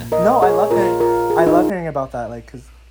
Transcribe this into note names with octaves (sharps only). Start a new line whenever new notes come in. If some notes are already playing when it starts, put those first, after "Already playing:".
Already playing: A#2 A#3
A#4 D#5
G#4 C#5
A#2 A#3 F4 A#4
F4 A#4
G#4
F4
D#4 G#4